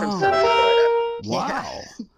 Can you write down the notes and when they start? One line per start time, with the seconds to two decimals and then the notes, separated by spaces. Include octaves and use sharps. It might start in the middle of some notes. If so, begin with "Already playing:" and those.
0.21 G4
0.32 E5
0.43 A#4